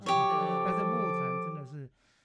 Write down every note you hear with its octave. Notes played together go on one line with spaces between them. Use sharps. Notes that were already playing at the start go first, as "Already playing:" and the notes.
G4 C#5
F3 A4 D6